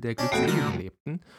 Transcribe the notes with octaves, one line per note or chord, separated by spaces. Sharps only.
C#4 D4
E1 F2 B2 A3 F#4 G5
D#2 D3 A#4
C2